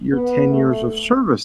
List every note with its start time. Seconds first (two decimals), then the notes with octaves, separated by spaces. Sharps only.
0.12 B3
0.49 A3